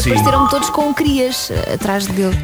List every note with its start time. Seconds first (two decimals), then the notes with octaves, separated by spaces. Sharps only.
0.16 D#4
0.26 D#6
0.36 C#6
0.46 D#6
0.61 D#4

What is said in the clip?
apareceram-me todos com crias eh, atrás dele.